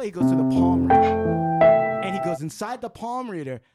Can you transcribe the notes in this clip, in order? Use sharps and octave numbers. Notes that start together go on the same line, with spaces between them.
C3
F2
A3 G5
E3
A3 E5